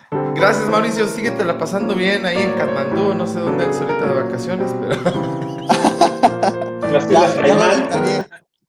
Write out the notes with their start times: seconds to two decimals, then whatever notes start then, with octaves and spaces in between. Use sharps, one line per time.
0.12 D3 G3 C4 A4
0.39 B4
0.68 E3 A3 C#4 C5
0.96 A#4
1.24 A#2 G3 A#3 C#4
1.80 F3 A#3 C#4
2.35 A2 F#3 A#3 D5
2.46 C#5
2.57 C5
2.68 C#5
2.91 A2 E3 G3
3.46 C#3 F#3 B3 D4 A4
3.61 G#4
3.75 G#4
3.89 A#4
4.03 A#2 F#3 A#3 C#4
4.59 B2 G3 C4
5.14 C#3 E3 G3 C4
5.70 E3 G3 A#3 C5
5.98 C5
6.26 A#2 F3 A#3 C5
6.54 C5
6.82 A2 E3 A3 D5
7.10 C#5
7.38 F3 A3 C#4 D5
7.56 D5
7.66 C#5
7.94 D#3 G#3 B3 A#4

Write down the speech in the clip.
Gracias, Mauricio. Síguete la pasando bien ahí en Katmandú. No sé dónde andas ahorita de vacaciones, pero. Las ya, ya me